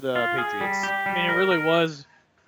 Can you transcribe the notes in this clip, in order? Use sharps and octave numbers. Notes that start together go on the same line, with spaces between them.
F4
G#4
G3
G4
G3
A#4
A#4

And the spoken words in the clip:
the Patriots. I mean, it really was.